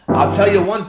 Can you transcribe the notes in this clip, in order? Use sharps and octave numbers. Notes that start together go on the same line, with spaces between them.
G1 G2 E3 G3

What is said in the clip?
I'll tell you one